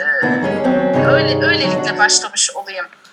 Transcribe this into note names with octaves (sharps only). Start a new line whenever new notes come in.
A#2 D#3 E3 B3 D4 E4
F#2 G3 G#3 C#4
D#2 F#3 C4 C#4
G2 C3 D#3 D#4 G#4 C#5
D3 F#3 G#3
D4 F#4